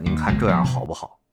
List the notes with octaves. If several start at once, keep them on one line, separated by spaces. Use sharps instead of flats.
D#2
G#1 C#2 B2 G#3
F3 G3 B3
B2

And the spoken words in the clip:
您看这样好不好？